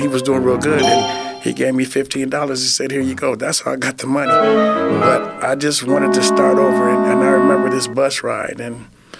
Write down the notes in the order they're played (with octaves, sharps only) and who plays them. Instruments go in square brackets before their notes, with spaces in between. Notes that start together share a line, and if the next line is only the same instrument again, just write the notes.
[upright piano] C5
C#2 G2
G#2 C#3 E3
G#2 C3 E3
[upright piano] C4 G#5 A5 [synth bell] G4 F5
[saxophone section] D#3 B4 E5
A3 C#4
D#5
F#2 E4
E3 G#3
D4 G#4 A4 B4 D#5 E5
[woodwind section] G#3 A3 C#4 F#4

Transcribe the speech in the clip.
He was doing real good, and he gave me fifteen dollars. He said, "Here you go." That's how I got the money. Wow. But I just wanted to start over, and, and I remember this bus ride, and